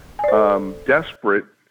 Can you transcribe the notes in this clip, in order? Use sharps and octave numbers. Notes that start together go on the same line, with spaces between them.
A4 C5 D5 G#5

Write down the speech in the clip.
um, desperate